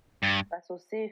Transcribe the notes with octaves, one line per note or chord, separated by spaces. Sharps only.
G2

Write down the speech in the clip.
de pas saucer.